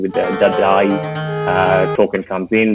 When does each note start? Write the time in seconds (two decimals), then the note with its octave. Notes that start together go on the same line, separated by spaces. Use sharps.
0.13 B3 A4
0.23 A#3
0.33 A3
0.43 F#3
0.52 F3
0.70 F3
0.90 D#3
1.03 D#3
1.15 D#3
1.28 G#4
1.66 D#3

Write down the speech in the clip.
with the, the DAI uh, token comes in.